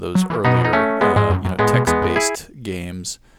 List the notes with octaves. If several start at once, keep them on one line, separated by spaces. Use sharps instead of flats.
F#3
E3
B2 B3 D#4
D#4
A3 C#4
G#3 B3
G#2 G#3
F#2
F#2
A2 G#3 B3
B2
E2 G#3 B3
F#2
E4 G#4